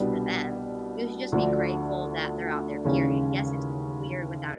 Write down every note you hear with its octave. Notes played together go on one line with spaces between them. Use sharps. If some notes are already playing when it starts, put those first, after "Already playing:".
Already playing: C2 B2 G3 B3 D4
D2 D3 F3 A3 D4
D#2 C#3 E3 G#3 C#4